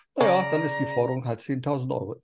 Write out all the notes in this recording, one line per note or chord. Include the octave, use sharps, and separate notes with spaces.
C#3 C#4 D5 A#5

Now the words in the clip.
Naja, dann ist die Forderung Forderung halt 10.000 Euro.